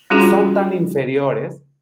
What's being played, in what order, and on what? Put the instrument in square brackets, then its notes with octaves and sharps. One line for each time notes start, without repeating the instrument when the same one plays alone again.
[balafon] G3 C#4 D4 F4 F#4 G#4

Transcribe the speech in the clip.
son tan inferiores.